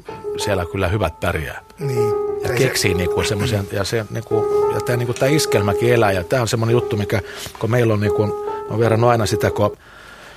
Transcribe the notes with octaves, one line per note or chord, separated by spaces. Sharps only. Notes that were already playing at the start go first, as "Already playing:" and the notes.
A4
G#4
A4
G#4
G#4
G4
G4
F#4
G4
G#4
G4
G#4
G#4
G4
G#4
A4
G#4
G4
G#4
G#4
A4
G#4
G#4
G4
G#4
G4
G#4
G#4
A4
G4
F#4
F#4
G4
G#4
A4